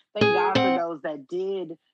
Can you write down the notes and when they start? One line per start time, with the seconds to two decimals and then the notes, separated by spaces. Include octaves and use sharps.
0.21 G#4
0.55 C4 F#5